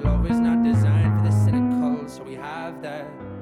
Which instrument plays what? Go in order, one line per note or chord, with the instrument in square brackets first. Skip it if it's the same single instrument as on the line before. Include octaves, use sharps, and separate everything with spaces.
[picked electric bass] A#1
A#3
G#2
G#2
B3